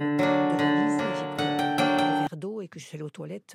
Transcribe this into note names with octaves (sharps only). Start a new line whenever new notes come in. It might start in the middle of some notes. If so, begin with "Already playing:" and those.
Already playing: D3
F#3 A#3 D4
D3
F#3 A#3 D4
D3 F#5
G5
F#3 A#3 D4 G5
G5